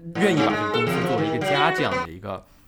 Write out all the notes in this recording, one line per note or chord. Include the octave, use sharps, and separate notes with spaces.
G#2
G2
G#3
A4
E2
F3
D#3
F#3
F#4
B3
B3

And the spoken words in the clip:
愿意把这个公司作为一个家这样的一个